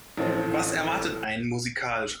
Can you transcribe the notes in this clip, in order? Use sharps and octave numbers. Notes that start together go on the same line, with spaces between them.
A1 A2 F3 C4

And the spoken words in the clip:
was erwartet einen musikalisch?